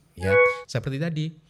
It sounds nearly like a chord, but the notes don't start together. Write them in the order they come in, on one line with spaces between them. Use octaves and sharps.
G#5 B4 C#6